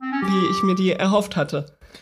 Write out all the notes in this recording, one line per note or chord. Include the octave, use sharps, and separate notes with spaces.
C4
C#4
G4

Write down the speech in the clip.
wie ich mir die erhofft hatte.